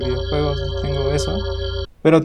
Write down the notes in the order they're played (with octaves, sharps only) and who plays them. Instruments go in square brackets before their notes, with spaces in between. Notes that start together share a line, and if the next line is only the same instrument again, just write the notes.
[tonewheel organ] A#1 F2 G4 C#5